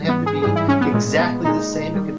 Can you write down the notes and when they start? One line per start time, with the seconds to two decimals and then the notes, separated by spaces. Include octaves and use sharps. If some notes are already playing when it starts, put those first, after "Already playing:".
Already playing: G#2 E3 G3
0.09 B3
0.26 G#4
0.42 G#2 E3 G3 G#4
0.56 E4
0.68 C#4
0.81 B3
0.93 A#2 G#3
1.19 B3
1.44 A#2 G#3 D#4
1.95 D#3 G3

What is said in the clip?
have to be exactly the same. It could